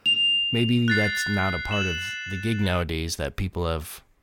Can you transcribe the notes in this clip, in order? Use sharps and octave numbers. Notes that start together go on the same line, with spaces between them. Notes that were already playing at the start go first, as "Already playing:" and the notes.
F7
F#6 A6 C7
E7 F#7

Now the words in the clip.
Maybe that's not a part of the gig nowadays that people have,